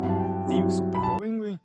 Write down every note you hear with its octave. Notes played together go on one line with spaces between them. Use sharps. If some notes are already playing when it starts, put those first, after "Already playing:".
Already playing: G2 F#3 C4 E4 F#5
A5
G5
G2 F#3 C4 E4
B5
A5